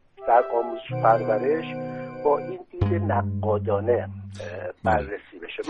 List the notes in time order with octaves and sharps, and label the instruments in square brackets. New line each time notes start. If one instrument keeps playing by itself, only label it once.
[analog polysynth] G4 E5
B2 D#3 C5 F#5 D7
[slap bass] G2 G#3